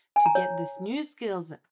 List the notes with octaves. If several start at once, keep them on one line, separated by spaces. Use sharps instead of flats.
G#5
A#5
C#5